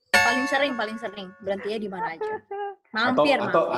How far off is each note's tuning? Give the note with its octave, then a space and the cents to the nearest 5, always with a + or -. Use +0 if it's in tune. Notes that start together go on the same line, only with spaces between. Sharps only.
C#5 +0 F#5 -40 A5 +0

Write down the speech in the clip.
Paling sering paling sering berhentinya di mana aja. Atau Mampir, atau mampir.